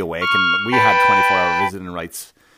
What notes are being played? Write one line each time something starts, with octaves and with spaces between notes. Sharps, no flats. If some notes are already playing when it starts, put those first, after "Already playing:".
C#6 F6
B4 G5 A5 B5